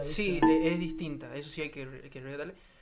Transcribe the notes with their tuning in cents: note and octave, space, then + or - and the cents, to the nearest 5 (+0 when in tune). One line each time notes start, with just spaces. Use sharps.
D#4 +40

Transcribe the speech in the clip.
¿viste? Sí, e- es distinta, eso sí hay que, que rescatarle.